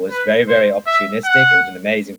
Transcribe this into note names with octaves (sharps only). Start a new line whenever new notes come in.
B4
C5
E5
F#5